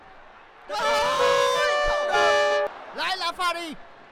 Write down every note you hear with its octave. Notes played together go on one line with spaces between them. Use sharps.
D5
B4 C#5
D5
G#4 D5